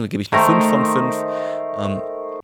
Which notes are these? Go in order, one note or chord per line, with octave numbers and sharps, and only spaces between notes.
D#3 A3 C5 A#5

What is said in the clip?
Da gebe ich eine 5 von 5. Ähm,